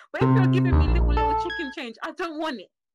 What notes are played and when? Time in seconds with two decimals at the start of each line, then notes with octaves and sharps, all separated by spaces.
0.21 C3
0.72 D#2
0.87 A#1
1.17 A4
1.50 G#6